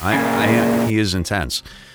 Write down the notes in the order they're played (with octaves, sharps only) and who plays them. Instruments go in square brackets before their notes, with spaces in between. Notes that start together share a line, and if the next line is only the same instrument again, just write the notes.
[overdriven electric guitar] A#2 C#3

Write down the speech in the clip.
I, I he is intense.